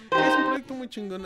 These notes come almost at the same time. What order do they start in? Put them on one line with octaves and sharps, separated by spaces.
C5 G4 D#4